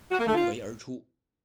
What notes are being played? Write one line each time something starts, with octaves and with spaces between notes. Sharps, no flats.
F#4
A#3
A3
F4